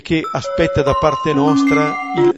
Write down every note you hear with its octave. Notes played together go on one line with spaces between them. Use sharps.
E6
C#5
C6
C#4
D6
C7
F#5
F4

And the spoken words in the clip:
che aspetta da parte nostra il